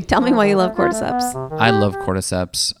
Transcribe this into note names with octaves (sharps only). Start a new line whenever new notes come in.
F3
D#3
A3
F4
A3
B3
C3
D#3
G4
G4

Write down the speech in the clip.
Tell me why you love cordyceps. I love cordyceps.